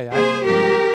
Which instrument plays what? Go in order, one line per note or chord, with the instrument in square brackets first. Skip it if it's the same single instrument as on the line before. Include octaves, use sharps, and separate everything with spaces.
[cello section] C3 G3 A#3 G#4 C5
G2 F3 G#3 C4 G4 A#4